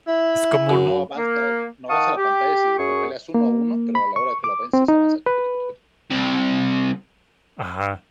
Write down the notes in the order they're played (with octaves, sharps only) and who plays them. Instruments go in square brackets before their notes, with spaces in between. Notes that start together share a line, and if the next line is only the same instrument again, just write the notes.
[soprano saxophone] E4
[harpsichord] F#2
[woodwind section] A#3
D#3 F5 F#5 A5 C#6 D#6
G4
F#2 G#4 C#6
[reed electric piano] A#3
B5
C#6
D6
C4
D#4
B4
[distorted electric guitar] C2 C3